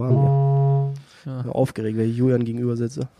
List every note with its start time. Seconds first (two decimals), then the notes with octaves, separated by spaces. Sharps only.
0.09 C3
0.15 C#3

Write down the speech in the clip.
warm hier. Ja. Aufgeregt, wenn ich Julian gegenüber sitze.